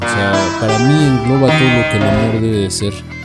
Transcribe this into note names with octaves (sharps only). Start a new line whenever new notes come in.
A#2
E4
G4
D#3
C3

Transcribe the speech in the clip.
O sea, para mí engloba todo lo que el amor debe de ser.